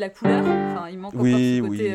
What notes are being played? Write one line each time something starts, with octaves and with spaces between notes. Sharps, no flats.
G2 D3 G3 G4
F4
G4